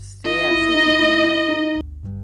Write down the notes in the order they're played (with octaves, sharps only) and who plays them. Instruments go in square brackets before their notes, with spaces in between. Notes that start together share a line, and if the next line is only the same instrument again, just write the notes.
[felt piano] F4 [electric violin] D#5
[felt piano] E4
D#4
E4
E4
D#4